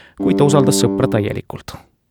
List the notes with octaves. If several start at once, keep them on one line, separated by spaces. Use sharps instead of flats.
G2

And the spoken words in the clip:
kuid ta usaldas sõpra täielikult.